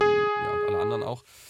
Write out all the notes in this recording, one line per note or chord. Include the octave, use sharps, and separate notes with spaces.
G#4